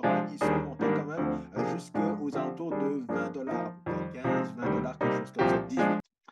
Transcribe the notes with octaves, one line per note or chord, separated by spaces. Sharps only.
C3 F3 G#3 D4 F4
D#2 D#3 G3 D4 G#4
G#2 D#3 G3 A#3 D4
D2 D3 F3 C4
C3 F3 A#3 D4 G#4
G#2 F3 G#3 D4
D3 F3 C4 G4
D#3 G3 D4 G#4
G2 F3 A#3 D4 G#4
F3 A#3 D#4
F2 D#3 G3
C3 F3 G#3 C4 D#4
D2 C3 D#3 G3
C3 G3 A#3 D#4
C2 A#2 F3 C4 G4
F3 G#3 D4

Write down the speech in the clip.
run, ils sont montés quand même euh, jusqu'aux alentours de 20 dollars à peu près, 15, 20 dollars, quelque chose comme ça, 18.